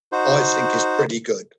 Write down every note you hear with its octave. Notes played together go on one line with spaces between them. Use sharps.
D#4 F#4 C5